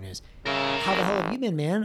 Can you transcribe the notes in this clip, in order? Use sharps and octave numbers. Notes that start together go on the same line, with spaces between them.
C#3 A#4 E5
G#1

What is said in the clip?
News. How the hell have you been, man?